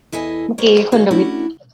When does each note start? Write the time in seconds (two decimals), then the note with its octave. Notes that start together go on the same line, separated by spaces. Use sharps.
0.12 E2 E4 A4 D#5 G#5
0.58 G3 A#4 C5 C#5
0.92 D#3 F#4 G#4 C#5 F5 A5
1.11 A3 C#4 D4 E4 F#4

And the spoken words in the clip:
เมื่อกี้คุณดวิด